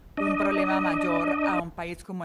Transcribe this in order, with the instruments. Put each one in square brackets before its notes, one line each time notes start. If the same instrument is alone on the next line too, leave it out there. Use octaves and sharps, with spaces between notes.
[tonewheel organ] D4 D#5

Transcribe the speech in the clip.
un problema mayor a un país como